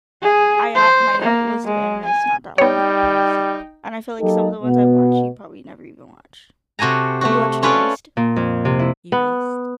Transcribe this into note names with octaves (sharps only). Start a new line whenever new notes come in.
G#4
C5
A#3
G#3
G#5
G3 B3 D#4 C#5 G5
F#3 A#3 D#4 G4 A4
B2 B3
C3 F#4 A4 G#5 A#5
A3 F#4
C#4 F4 A4 B4 C#5 D5
A#2
F2
C3
E4
B3